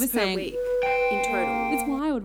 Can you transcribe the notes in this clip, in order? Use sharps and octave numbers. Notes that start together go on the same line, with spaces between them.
B4
C5 G5
A#3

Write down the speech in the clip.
per saying- week in total. it's wild,